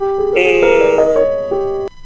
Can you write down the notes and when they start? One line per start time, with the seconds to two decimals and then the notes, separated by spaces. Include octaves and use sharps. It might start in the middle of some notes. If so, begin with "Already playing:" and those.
Already playing: G4
0.18 G#4
0.45 G#4
0.63 A#4
0.81 D5
0.98 D#5
1.16 C#5
1.51 G4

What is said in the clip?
Eh,